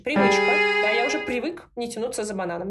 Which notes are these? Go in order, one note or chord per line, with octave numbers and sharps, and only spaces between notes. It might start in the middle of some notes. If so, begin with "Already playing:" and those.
G3 G#4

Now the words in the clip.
Привычка. Да, я уже привык не тянуться за бананом.